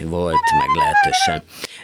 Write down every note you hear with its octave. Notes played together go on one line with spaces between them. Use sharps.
B5
A#5
A5
B5
C6
B5
A5
G#5
G5
F#5
G5
F5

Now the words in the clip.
volt meglehetősen